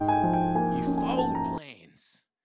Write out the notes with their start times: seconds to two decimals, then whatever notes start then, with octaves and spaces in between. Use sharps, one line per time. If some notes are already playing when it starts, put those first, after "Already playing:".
Already playing: G#2 G5
0.08 G#5
0.12 G5
0.23 F3
0.33 G5
0.55 A#3 G#5
0.86 C#4
0.98 G#5
1.18 G#2 A5
1.35 A#5